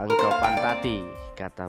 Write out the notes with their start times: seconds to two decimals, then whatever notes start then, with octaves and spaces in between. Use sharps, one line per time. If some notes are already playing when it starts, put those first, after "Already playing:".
0.10 A#4
0.19 A#2 C5
0.31 F5
0.43 A#2 G5
0.57 D5
0.69 C4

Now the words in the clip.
engkau pantati Kata